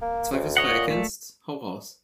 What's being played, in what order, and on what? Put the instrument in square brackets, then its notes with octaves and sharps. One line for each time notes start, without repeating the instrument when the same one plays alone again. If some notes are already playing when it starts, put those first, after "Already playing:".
[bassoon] A#3
D2
[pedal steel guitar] C#5 D#5 F#5
[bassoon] A#2
[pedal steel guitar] A3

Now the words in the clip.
zweifelsfrei erkennst, hau raus.